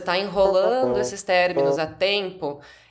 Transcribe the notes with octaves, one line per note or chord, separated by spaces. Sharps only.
G3
F#3
B2
C#3